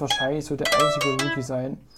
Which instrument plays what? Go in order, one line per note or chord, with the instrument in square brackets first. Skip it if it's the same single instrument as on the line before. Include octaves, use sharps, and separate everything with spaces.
[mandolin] G#5
E5
D5
E5
C#5
E4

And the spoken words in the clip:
wahrscheinlich so der einzige Rookie sein